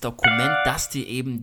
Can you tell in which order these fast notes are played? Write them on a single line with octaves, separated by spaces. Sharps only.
F#5 F5 D5